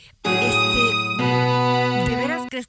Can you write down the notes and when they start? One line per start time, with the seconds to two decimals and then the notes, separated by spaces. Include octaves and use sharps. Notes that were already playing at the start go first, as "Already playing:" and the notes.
0.25 A2 F#3 G#4 D#6
1.19 B2 B3